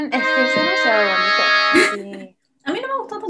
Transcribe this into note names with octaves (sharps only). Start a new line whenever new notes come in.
D#4 C5
C#4 G#4 C#5 D#5 E5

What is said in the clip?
Es que es demasiado bonito. a mí no me gustó tanto.